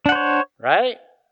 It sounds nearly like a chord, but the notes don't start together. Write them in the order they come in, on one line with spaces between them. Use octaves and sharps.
D4 F#5 C5 C#5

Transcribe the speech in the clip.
Right?